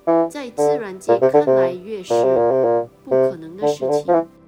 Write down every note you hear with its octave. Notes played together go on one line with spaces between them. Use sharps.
E3
D3
A#2
C3
D3
C3
A#2
C3
A#2
C3
A#2
C3
D3
C3
D3
F3
E3